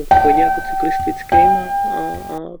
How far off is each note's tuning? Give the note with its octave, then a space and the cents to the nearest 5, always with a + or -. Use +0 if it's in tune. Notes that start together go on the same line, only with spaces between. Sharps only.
G5 -30
G5 +30